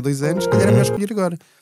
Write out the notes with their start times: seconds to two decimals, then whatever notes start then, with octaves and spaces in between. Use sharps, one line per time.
0.23 F3 C5
0.37 A#4
0.52 A#2 G#4 C5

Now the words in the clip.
dois anos, se calhar uhum. é melhor escolher agora.